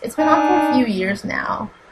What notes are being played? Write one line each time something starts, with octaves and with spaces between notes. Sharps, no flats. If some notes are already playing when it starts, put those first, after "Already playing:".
D4 D#4 G#5